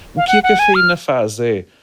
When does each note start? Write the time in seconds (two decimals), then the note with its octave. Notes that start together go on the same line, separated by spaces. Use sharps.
0.17 F5
0.28 F#5
0.43 F#5
0.59 G#5
0.75 F6